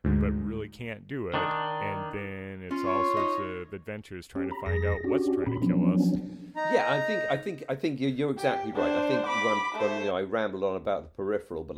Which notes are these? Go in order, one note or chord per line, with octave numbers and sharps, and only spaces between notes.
D2 G#2
D#3 D4
C#4 F4
C#5
D#4 D#5
C#4 G4
A#5 B5
F2 G#4 A#6
C#4 D4 F#4 G4
A#2 C#4 B5
F3 F#3 B3 C#4 D4
D#4 A#5
G4 G5
D4 C5
B5 D6
A3 C5